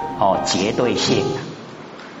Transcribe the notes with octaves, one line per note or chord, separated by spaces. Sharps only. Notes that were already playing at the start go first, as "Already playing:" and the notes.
Already playing: C#2 G5 A#5
C3 F3
C#2 D#5 G5
C3 F3
G#4
C3 G4 A#4
G#4
F3 C4 G4
G#4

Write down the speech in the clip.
哦绝对性啊，